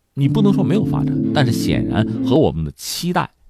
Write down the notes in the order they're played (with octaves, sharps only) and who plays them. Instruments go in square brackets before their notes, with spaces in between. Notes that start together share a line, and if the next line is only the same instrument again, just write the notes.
[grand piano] D3
C4
A3
F4
D3
C4
A2
A3
F3
D4
A2
A3
A#2
C4